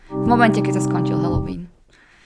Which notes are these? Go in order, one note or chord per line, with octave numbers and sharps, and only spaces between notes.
C3 G3 C4 D#4 G4